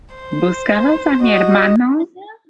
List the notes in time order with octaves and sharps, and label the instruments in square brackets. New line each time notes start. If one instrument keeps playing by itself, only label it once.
[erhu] C5
[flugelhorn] F#4 [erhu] D#5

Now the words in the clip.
¿buscabas a mi hermano?